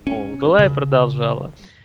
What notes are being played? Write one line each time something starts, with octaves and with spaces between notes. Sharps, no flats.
C#4
C#3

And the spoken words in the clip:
Ну, Была и продолжала.